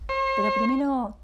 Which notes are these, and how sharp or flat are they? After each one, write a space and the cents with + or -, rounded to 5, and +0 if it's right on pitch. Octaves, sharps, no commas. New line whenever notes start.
C5 +40